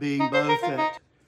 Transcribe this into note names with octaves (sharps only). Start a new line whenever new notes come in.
D#4
C5
A#4
F4
D#4